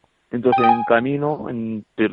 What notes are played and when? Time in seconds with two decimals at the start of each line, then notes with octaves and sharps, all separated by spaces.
0.52 G5
0.58 D#6
0.63 G5
0.69 G#5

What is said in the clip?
Entonces, en camino, en,